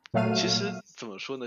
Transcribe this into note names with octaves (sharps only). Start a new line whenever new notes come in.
A#2 F#3 A3 F5 F6 D#7